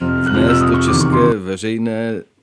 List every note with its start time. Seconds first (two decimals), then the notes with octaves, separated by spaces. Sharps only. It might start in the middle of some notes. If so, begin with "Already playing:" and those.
Already playing: F2 C3 F3 F6
0.26 F#6
0.35 F2 C3 F3 F6
0.48 E6
0.61 D#6
0.74 C#6
0.87 E2 C3 D#3 D6
1.00 C#6
1.12 C6